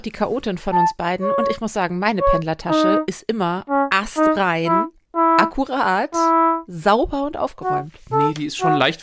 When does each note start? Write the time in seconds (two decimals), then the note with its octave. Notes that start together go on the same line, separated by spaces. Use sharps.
0.73 A5
1.22 C#5
2.21 C#5
2.69 D#4
3.69 C#4
4.17 D#4
4.67 E4
5.16 E4
6.14 E4
7.63 F#4
8.12 A4
8.61 F#4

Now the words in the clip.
die Chaotin von uns beiden und ich muss sagen, meine Pendlertasche ist immer astrein, akkurat, sauber und aufgeräumt. Nee, die ist schon leicht